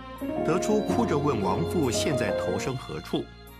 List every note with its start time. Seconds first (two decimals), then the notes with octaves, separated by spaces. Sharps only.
0.21 C#4
0.29 D#4
0.36 D#2 D#3 G#3 F4
0.54 D#4
0.71 C#4
0.88 G#1 F#2 C#3 G#3 F4
1.41 F#1 F#2 C#3
1.94 F2 D#3 A#3 D#5
2.11 D#5
2.29 C5
2.46 A#2 F3 A#3 A#4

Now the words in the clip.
得出哭着问王父现在投生何处，